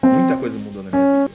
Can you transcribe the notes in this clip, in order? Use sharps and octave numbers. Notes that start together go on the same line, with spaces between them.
C4
C#4